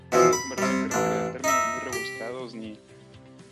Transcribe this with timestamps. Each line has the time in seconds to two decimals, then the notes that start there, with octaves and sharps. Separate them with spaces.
0.12 B2 E3 F3
0.33 B5
0.58 C3 G3
0.91 A1 D4
1.44 D#4 E5
1.93 G4